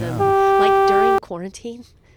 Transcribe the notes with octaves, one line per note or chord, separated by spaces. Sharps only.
G4